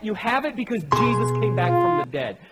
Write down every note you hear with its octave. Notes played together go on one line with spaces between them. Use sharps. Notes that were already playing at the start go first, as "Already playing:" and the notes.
B2 G#4 C6
F4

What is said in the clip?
You have it because Jesus came back from the dead.